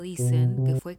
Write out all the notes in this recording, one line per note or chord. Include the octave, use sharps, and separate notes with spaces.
B2
C3